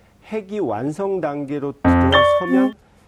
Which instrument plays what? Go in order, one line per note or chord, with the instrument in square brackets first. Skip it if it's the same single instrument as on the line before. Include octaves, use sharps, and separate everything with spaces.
[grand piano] F2
[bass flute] D5 [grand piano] C#6 A6 G7
[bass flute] C4